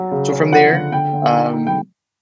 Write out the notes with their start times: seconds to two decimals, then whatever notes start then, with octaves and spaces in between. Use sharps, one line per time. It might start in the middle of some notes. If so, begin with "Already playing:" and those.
Already playing: F#3
0.11 C#3
0.32 C#4
0.52 F3 F#5
0.72 D3
0.92 D3 G5
1.13 D3
1.32 D#4
1.53 D#4
1.67 G5